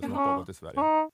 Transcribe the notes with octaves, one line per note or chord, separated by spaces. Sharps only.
C#4
C#4
D#4